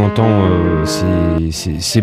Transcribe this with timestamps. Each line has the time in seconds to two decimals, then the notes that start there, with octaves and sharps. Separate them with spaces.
0.03 G#3
0.23 D#4
0.44 D#3
0.65 D#3
0.86 G#3
1.07 D#4